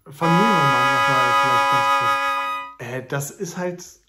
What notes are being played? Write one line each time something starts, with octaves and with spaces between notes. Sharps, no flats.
C#4 B5 D#6